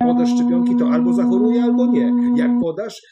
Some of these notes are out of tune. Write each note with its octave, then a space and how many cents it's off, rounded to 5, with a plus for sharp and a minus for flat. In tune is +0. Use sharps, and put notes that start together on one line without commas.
B3 -30